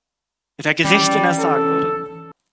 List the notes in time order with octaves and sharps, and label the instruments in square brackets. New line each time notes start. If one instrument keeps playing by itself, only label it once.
[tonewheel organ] E3 C#4 [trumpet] G3
[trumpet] A4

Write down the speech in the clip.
Er wäre gerecht, wenn er es sagen würde.